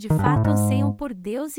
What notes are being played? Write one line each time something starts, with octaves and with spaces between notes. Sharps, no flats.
D#3
G2
D3
A2
G#2